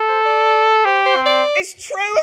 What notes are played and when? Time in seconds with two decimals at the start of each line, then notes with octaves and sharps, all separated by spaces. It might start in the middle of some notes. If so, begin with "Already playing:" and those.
Already playing: A4
0.09 C5
0.25 D5
0.85 G4 C5
1.06 C5
1.16 C4
1.26 D5